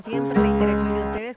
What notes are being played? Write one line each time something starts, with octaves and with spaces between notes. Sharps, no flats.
C#3
C#2
G#3